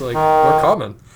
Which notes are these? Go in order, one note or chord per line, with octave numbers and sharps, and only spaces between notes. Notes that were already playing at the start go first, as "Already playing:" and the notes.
D#3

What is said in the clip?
Like we're coming.